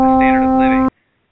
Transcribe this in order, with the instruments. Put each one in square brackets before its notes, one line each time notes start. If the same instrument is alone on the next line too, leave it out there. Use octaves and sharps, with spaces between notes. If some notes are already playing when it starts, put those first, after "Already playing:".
Already playing: [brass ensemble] C4